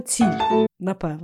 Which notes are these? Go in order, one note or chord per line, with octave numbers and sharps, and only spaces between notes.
A1 F#5
A5
A2 F#3